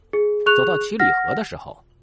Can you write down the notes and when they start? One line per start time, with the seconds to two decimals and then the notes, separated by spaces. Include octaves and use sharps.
0.13 G#4
0.46 G#4 C#6 F#6 F7
0.99 F#5 F6 A#6